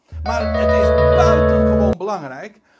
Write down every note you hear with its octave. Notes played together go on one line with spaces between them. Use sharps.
D#2
D#5 F#5
A3 C#5 E5
B4 D#5
D#2 B4 D#5
A4 C#5
C#3 B4 D#5
A4 C#5
A3 A4 C#5
A3